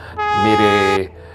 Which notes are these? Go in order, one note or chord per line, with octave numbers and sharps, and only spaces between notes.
G#4